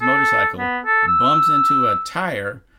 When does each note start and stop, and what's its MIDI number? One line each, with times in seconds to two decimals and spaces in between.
0.01 0.48 69
0.58 0.79 59
0.85 1.03 69
1.07 2.09 88